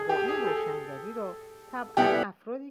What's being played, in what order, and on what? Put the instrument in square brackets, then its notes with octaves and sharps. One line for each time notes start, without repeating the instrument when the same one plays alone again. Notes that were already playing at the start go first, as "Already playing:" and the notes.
Already playing: [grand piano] G#4 A4
G4
G#4
A4
[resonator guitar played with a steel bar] G3 B3 E4 A4 [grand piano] G4